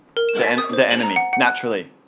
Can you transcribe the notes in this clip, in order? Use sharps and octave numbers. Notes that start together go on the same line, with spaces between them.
A#4
E7
B6
D#6
C5
F#7
A#5
F#5
F#5
F#6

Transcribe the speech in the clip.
the, en- the enemy, naturally.